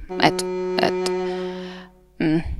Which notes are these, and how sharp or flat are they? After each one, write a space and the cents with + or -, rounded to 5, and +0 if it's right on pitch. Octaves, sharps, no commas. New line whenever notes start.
F#3 -20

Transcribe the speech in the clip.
Et, et, mm,